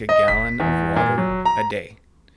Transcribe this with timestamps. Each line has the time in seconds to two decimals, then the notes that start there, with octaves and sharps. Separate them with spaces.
0.09 D#5
0.28 B6
0.60 E2
0.96 A#2
1.18 F#3
1.45 A#5